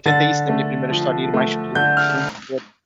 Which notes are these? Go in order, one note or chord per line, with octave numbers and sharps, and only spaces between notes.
D3 A6
A3
F3
A3
D3 G6
F6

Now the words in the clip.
tentei isso na minha primeira história, ir mais pelo, por um poder